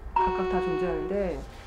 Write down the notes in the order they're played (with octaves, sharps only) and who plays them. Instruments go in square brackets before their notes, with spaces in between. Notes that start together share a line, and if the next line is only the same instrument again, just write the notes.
[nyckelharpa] F#4 [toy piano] A#5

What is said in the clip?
각각 다 존재하는데